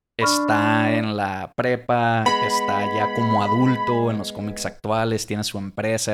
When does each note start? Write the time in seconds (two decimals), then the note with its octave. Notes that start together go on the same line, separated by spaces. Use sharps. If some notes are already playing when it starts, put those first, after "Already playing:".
0.21 D4 B5 C#6 F6
2.26 G#3 B3 B5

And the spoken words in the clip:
está en la prepa, está ya como adulto en los cómics actuales, tiene su empresa